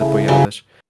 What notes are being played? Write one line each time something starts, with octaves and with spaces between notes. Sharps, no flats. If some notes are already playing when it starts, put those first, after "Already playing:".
Already playing: C#3 A3 E4
C#3 F#3